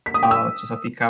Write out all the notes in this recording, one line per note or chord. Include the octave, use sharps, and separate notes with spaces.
B6
D#6
G5
E6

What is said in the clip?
čo sa týka